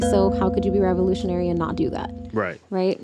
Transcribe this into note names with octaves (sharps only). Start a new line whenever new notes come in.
C2 F2 A3 B3 B4 F5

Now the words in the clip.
So how could you be revolutionary and not do that? Right. Right?